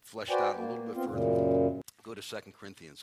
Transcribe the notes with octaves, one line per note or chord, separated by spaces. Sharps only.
F#4 B4 C5 D5 G5 G#5
A#3
B3 C4 F4
F#2 A#2 C#3